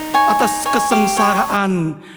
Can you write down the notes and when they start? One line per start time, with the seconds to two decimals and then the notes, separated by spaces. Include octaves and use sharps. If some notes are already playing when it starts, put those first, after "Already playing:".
Already playing: D#4
0.14 C#5 G#5
0.40 D#4
0.66 C#5 G#5
0.91 G4 F5
1.17 C#5 G5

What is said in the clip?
atas kesengsaraan